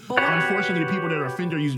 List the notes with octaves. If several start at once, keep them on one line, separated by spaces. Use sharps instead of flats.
F#4 G4 B4 C#5 F#5